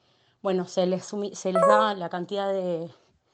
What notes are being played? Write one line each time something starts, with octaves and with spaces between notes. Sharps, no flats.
E5
C#5
C5